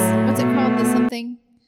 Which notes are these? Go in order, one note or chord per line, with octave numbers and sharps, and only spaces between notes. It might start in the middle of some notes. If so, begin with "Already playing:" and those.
Already playing: A2 F#3 A3
B2 A3